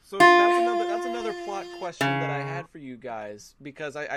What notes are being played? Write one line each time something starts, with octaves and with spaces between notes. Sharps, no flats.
F4
C#3